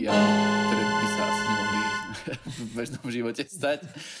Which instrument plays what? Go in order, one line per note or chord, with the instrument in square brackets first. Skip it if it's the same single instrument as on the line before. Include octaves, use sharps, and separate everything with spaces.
[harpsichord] A1 G#3 [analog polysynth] A5 C6 F#6